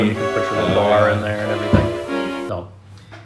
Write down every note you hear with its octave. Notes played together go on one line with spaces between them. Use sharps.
C#4 G4 C#5 E5 F#5
E4 F4 G#4 B4 D5 E5
G3 C#4 F4 A#4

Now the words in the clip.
and you can put your little oh, bar yeah. in there and everything. No.